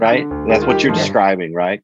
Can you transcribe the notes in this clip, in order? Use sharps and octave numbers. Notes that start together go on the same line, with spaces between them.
D3
D2
D#3 G#3 G#4
F4
D#3 G3 G4
G2 F3 F4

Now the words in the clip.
right? That's what you're Yeah. describing, right?